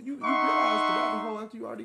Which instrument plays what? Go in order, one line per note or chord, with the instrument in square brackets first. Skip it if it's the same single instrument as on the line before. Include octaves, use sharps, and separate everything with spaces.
[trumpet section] D#4 E5 F#5 C6 C#6